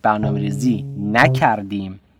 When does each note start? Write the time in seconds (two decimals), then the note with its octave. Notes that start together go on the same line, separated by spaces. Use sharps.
0.23 C#3
1.23 C3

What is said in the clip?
برنامه ریزی نکردیم